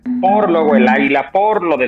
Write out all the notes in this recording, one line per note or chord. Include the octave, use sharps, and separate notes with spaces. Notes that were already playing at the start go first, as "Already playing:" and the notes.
B3
G#3
A3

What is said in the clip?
por luego el Águila, por lo de...